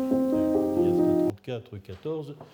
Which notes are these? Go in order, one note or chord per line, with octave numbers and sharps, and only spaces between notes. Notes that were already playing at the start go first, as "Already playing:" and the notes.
Already playing: C4
C4
D#4
G4
F3
D#4